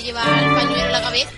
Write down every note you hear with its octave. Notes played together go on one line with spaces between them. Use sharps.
D3 F#3 C#4 D5
E5